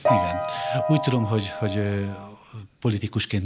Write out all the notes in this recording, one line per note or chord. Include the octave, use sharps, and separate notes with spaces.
D#5 F5 G5 B5